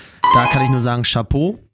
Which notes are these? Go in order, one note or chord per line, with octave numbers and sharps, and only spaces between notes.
B5
C6
E5
G#5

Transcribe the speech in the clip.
da kann ich nur sagen, Chapeau.